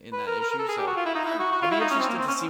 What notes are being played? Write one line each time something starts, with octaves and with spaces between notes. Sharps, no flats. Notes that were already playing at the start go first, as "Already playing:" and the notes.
B4
A#4
A#4
A#4
A4
G#4
G4
F#4
F4
E4
D#4
E4
F#4
F#4
F4
E4
D#4
C#4
C4
A#3
C4
C#4